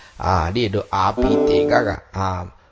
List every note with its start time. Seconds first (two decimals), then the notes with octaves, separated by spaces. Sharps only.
1.17 B2
1.23 C3
1.29 D3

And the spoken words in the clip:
啊，列入阿鼻地嘎嘎啊，